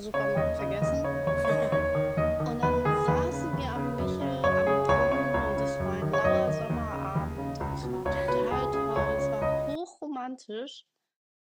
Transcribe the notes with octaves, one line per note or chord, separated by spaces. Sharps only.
C#3 C#5
D#2 D#5
C#3 D#5
D#2 D#5
C#3 C#5
D#2 C#5
C#5
D#3 D#5
D#2 C#5
D#3
D#2 D#5
D#3
D#2 B4
D#3 G#4
D#2 B4
C#3
D#2
C#3
F#2
C#3
F#2 C#5
C#3 G#4
C#2 C#5
C#3 C#5
C#2 C#5
C#3
F#2
D#3
C#5
F#2 D#5
D#3
D#2
C#3
D#2
C#3
C#2
B2
C#2 C#5
B2 B4
C#2 G#4
C#3 G#4
C#2 C#5
C#3 C#5
C#2 D#5